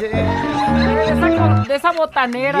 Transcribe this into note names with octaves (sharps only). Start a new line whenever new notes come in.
F#1
A#5
D4
G#5
D#2
A4
D#2
E4
G#2
E6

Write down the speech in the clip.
De esa, de esa botanera.